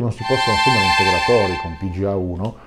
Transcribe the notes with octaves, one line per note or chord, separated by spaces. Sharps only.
G5 A5 C6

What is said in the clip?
non si possono assumere integratori con PGA1,